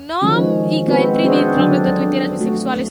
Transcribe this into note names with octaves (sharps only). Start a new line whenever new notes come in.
D#3 F3 G#3 C#4 F#4
G#3 B3 C4 E4 F#4 B4
C4 D4 F#4 G#4 B4 C5
D3 F#3 D4
A3 F#4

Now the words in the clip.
nom i que entri dintre el grup de tuiteres bisexuals